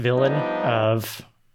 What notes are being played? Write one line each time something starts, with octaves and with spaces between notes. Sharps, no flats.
F3 G3 B3 D4 D#4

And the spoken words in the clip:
villain of